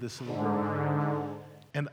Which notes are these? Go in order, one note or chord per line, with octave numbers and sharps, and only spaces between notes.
G#2 D3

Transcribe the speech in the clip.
this little girl. And